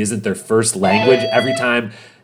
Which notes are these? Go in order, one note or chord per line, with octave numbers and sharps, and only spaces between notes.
F5
A5
E5
B4
E5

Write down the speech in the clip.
isn't their first language, every time